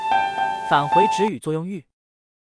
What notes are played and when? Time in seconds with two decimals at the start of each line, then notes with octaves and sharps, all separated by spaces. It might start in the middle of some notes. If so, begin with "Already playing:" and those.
Already playing: A5
0.11 G5
0.38 G5
0.92 A5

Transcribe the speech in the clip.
返回值与作用域，